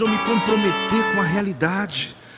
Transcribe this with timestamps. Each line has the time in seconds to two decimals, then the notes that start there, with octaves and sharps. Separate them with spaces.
0.06 G3 C#4 E4 G4
0.27 A#4
0.49 A4
0.70 A4
0.91 A4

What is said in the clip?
eu me comprometer com a realidade.